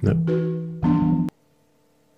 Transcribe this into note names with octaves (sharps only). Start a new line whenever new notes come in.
E3
D#4 F#4 B4
E3 G3 B3 D4
E3
F3